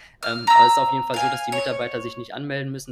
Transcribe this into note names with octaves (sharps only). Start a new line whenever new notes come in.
F6
A#5 E6
F5 G#5
C#5